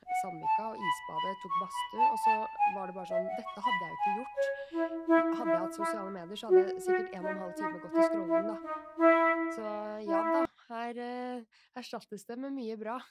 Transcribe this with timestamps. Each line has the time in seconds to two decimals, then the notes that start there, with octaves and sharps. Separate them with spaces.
0.08 F#5
0.43 A5
0.79 B5
1.15 B5
1.50 C#6
1.75 B5
1.98 A5
2.22 A5
2.58 G#5
3.10 E5
3.28 F#5
3.46 C#6
3.63 B5
3.99 G#5
4.35 C#5
4.71 E4
5.07 E4
5.38 D#4
5.42 E4
5.77 E4
6.48 F#4
6.84 F#4
7.20 D#4
7.56 D#4
7.92 E4
8.26 E4
8.61 D#4
8.98 E4
10.05 E4